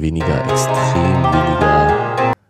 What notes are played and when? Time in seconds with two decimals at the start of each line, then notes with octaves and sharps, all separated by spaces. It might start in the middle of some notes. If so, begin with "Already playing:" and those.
0.20 C3 A#4
0.49 C3 G#4
0.69 D#4
0.76 C3 D4
0.95 C4
1.05 C3
1.15 D#4
1.24 G4
1.32 F3 F4
1.61 G#3 G#4
1.89 A#2 G4
2.18 A#2 C4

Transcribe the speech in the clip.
weniger extrem, weniger